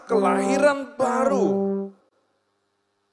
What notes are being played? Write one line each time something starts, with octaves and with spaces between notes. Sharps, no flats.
G3 C4
A#3
G3